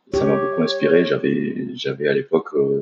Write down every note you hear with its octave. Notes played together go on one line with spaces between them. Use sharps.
G4 C#5